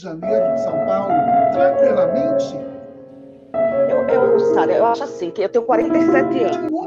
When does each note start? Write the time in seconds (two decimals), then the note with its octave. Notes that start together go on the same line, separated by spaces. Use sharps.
0.23 E5
0.28 C#5
0.41 E5
0.56 E5
0.69 E5
0.82 E5
1.10 F5
1.28 F5
1.36 E5
1.55 C#5
1.73 C#5
1.83 C5
1.91 C#5
2.09 E5
2.20 E5
2.28 C#5
3.54 E5
3.72 C#5
3.91 C5
4.09 A#4
4.22 G#4
4.35 A#4
4.50 E4
5.72 E4
5.90 E4
6.08 F4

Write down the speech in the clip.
Janeiro, de São Paulo, tranquilamente? Eu, eu Sara, eu acho assim, que eu tenho 47 anos. É muito...